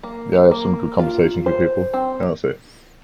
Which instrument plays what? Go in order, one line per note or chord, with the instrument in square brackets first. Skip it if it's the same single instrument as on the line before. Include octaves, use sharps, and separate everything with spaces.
[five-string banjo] A#3
A#3
F4
C5
C4